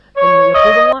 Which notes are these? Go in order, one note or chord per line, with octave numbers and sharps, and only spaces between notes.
C#5
D#5